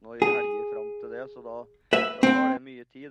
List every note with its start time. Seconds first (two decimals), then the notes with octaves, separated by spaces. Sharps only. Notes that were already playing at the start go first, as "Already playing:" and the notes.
0.22 G#4
1.93 B4 E5
2.23 C4 G5